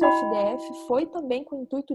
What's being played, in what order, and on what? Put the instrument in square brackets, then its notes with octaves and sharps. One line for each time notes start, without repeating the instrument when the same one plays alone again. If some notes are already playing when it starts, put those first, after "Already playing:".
[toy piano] E4 F#4 D#5 G5 B5